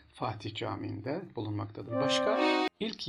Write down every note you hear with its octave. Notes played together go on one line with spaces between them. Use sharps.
C4 D5
D#4 F#4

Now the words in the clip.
Fatih Camii'nde bulunmaktadır. Başka ilk